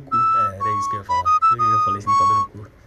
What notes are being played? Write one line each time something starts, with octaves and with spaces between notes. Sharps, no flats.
E6
C#6
B5
D#6
E6
D#6
C#6